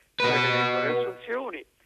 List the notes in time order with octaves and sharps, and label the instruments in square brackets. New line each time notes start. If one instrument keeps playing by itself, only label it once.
[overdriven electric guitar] F#4 B4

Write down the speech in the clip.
Prevedendo le assunzioni,